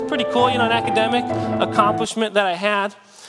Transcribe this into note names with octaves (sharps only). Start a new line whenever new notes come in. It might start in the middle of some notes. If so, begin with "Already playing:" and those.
Already playing: C4 A4
D5
A2 G5
G5
A5
B3 G5
F#5
A2 E5
E5
E3 F#5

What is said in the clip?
pretty cool, you know, an academic accomplishment that I had.